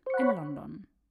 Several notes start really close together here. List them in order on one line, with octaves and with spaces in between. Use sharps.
C5 C#6 F#5 B5 C#5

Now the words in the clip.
in London.